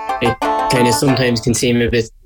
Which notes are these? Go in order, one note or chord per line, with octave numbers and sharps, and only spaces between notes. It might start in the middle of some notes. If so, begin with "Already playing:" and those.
Already playing: D3 A3
G4 C5
G4 C5
D3 F3 A3 D4
C4
D4
D4
D3 A3 C4 F4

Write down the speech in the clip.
it kind of sometimes can seem a bit